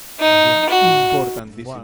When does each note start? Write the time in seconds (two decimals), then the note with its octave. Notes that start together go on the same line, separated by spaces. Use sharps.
0.20 D#4
0.69 F#4